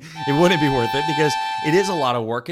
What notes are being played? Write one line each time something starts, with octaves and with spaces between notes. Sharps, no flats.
G5 A5